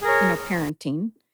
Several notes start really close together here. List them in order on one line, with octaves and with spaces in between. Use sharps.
G#4 A#4 C#5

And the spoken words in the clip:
you know, parenting